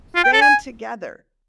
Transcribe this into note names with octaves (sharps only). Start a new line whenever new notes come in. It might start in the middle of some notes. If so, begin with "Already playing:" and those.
F4
G5
A4
G#5